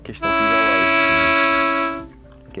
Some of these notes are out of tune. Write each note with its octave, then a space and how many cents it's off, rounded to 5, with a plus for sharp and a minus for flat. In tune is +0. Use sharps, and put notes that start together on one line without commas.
C#4 +0 E4 +5